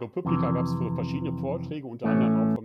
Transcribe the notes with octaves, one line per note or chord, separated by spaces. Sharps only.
F2 C3 E3
A2 E3 A3 C#4